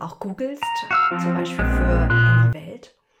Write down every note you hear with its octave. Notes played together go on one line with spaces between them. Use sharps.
A#5
F#4 F5 E6
F3 C4
A#1 G#3 B3 C4
A#2 C6 F#6